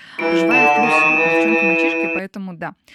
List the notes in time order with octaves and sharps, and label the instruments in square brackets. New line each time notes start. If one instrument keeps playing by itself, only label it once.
[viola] E3 [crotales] D7
[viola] D3 [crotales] E7
[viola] D#3 [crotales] D#7
[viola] E3
[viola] E3 [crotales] D#7